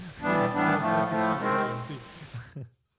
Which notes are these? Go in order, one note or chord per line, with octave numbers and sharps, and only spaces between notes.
A2 E3 G3 B3 D4
A2 E3 G3 B3 D4
A2 F3 A3
A2 F3 A3
D#3 G#3 C4